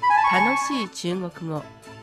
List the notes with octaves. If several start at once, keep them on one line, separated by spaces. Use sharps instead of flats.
B5
G#5
A5
C#6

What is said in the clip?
楽しい中国語。